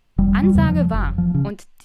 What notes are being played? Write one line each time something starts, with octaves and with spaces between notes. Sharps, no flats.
F1 G3
G3
E2 C#3
F3
F1
F3
C#3